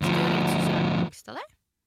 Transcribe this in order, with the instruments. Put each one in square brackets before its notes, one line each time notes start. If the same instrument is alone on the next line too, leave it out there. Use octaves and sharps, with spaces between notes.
[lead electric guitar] D2 F3